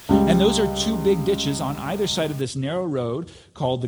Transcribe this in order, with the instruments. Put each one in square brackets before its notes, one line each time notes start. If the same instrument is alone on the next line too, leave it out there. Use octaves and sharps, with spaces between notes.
[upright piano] C#2 G3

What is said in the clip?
And those are two big ditches on either side of this narrow road called the